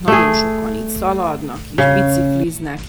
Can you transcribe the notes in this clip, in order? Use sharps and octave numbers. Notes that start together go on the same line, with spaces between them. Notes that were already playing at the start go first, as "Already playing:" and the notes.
A3 G#4
C#3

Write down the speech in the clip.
nagyon sokan itt szaladnak is, bicikliznek